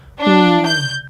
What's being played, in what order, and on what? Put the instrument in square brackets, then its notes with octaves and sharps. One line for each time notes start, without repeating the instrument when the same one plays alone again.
[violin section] D4
G6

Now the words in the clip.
Που